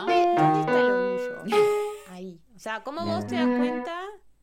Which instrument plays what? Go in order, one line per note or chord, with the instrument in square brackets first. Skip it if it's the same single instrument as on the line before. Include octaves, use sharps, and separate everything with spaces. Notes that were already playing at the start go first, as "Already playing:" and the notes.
[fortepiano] F4
D#3
B3
G#4
[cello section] G#2
B3